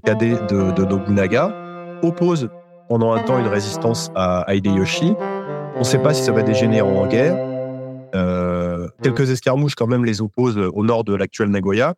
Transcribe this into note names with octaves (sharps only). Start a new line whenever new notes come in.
A3
F3
E3
F3
A#3
A3
G3
E3
E3
F3
G3
D3
C3
A#2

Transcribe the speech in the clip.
cadet de, Nobunaga, oppose pendant un temps une résistance à Hideyoshi. On ne sait pas si ça va dégénérer en guerre. Euh, quelques escarmouches quand même les opposent au nord de l'actuel Nagoya.